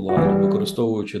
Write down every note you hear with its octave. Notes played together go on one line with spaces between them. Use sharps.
F#4
E3
G3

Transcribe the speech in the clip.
владу, використовуючи